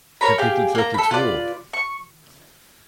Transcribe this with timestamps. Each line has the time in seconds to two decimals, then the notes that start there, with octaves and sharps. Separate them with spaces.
0.21 A#4 C#5 A#5 B5
0.38 G4 G#4 F5 G5
0.75 A#3 A#5
0.94 A4 B5
1.11 F4 B4 D5
1.73 C#6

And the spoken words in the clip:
kapitel 32.